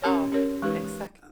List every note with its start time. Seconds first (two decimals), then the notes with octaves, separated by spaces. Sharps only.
0.02 C#4 G4 A#4 C#5
0.32 C#4 G4 A#4 C#5
0.62 E3 G#3 D#4 G4 B4